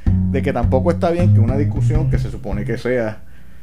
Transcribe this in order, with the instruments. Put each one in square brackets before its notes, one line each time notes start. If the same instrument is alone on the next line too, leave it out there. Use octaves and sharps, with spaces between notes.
[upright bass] F#2
F#2
G#2
G#2
A#2
C3
C#3
C3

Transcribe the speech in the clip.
de que tampoco está bien que una discusión que se supone que sea